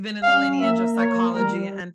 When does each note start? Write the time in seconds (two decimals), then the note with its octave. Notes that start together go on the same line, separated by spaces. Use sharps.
0.23 C#4 F5
0.60 A#3 E5
0.99 C#5
1.35 G3 A#4